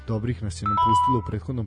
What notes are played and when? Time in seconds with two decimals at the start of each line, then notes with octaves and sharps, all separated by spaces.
0.66 E6
0.77 B5
0.89 B5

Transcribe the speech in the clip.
dobrih nas je napustilo u prethodnom